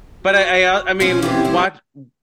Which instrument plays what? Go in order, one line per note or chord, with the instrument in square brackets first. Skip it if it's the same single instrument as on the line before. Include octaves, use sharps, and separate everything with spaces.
[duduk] F#4
[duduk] B2 [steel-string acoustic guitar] F3 G#3 C#4
[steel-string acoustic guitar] E3 B3 C4 [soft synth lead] G4
[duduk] G3 [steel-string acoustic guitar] E4 C5